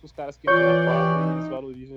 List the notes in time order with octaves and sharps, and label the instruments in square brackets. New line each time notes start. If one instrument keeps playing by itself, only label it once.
[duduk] E3 [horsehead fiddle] F4 D5 [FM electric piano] C#5 C#6 G6
[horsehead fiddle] G4 D5
D#4